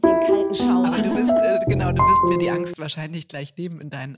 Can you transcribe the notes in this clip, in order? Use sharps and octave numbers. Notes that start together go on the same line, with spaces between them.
E4
G4
B3
A3
B3
E5
F1
C6
F3